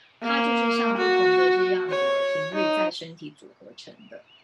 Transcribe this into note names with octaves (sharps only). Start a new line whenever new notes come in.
A#3
F#4
C#5
D#4